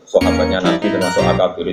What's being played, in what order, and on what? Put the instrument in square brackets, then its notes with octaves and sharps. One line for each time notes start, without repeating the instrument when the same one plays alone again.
[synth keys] E2 A#3 C#4 A#4 C#7
F3 G3 D#4 E4 D5 E5
D#4 E4
A#4 A#5 F#6
B1 G2 F#3 F4 G4 A#5